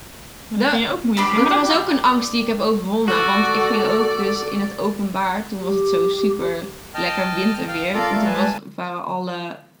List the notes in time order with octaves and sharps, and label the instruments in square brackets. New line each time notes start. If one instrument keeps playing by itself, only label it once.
[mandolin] D4 G4 B5
[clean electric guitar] F#4 [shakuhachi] A4 [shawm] D5
[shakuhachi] G4
[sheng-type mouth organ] D#5 G5 A5 F6
F5 G5 F6
F4 A4 A#4 D5 F5
A3 A4 F5
B4 G#5 A5